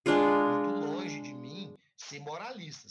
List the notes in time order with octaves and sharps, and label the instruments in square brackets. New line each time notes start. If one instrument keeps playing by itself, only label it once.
[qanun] G#3 D4 F4 G#4